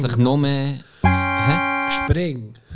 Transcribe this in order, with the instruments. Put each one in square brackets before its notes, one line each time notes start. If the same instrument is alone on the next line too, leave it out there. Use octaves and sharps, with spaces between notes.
[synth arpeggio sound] F#2 G#5 C7 [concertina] C#4 G5 C6